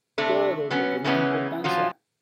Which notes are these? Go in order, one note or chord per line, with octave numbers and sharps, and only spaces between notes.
C3 A3 D4
F#3 B3 C#4
C#3 E3 G#3 B3 C#4
A#2 F3 F#3 F4